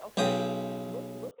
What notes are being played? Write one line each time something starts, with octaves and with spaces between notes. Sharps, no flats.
B1 C#3 G5 D#6